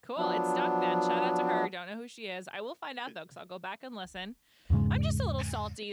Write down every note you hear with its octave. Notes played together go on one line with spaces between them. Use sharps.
F3 F#3 B3 D4
E2 G#2 C#3 G#3